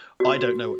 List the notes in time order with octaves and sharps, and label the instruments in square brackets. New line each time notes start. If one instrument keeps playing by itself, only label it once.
[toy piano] F#4